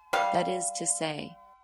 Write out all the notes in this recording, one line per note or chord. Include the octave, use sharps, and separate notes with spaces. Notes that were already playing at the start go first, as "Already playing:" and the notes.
G3 F5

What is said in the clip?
That is to say,